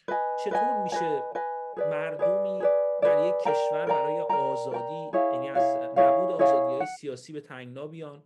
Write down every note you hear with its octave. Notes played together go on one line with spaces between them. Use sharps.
B4 D#5 G#5
B4 D#5 G#5
B4 D#5 G#5
B4 D#5 G#5
G#4 B4 D5
G#4 B4 D5
G#4 B4 D5
G#4 B4 D5
A#4 D5 G5 A#5
A#4 D5 G5 A#5
A#4 D5 G5 A#5
A#4 D5 G5 A#5
E4 G#4 C#5 F5
E4 G#4 C#5 F5
E4 G#4 C#5 F5
E4 G#4 C#5 F5
F#5